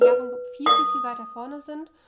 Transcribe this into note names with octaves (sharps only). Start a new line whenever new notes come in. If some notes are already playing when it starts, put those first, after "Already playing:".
B4
D#6